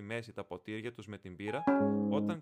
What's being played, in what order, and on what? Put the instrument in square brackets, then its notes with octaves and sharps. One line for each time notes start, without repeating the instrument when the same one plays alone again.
[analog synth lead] G#5
[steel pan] C#4
[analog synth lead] G#2